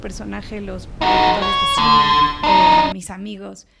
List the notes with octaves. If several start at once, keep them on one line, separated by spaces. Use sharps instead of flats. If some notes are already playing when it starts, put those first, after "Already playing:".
D#4 F#4
C#5
D3
D4 D#4